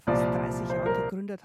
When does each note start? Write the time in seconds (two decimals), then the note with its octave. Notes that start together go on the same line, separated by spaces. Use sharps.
0.07 C2 A#2 F3 D5
0.70 C5
0.86 A#4